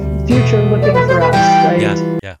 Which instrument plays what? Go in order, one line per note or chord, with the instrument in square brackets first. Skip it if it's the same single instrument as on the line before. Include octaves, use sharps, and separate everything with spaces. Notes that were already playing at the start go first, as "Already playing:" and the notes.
Already playing: [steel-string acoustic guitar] D2 C3 G3
E2 B2 A3
[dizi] D5
B4
C5
B4
[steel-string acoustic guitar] E3 G3 B3 F4 [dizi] G5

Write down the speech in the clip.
future looking for us, right? Yeah. yeah.